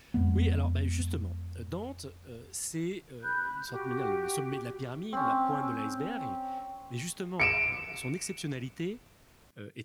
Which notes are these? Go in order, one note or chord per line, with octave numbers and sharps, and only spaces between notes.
F2 G#3 B3
B5 F#6 G6
F#4 G4
C4 C#4
C#7 D7 E7